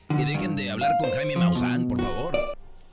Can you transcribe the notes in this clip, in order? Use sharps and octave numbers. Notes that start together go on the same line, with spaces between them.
D3
G2
F5
C5
F3
B2
F#4
D5